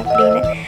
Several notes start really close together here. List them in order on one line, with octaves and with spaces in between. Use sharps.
F#5 D#5 E6 C5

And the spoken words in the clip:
அப்படின்னு.